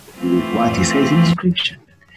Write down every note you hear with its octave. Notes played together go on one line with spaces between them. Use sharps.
E3 A3 C4 F4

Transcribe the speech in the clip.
with what He says in Scripture.